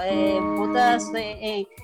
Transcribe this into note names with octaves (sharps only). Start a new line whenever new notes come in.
G#3 D#4 C#6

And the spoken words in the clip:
Eh, Botas eh,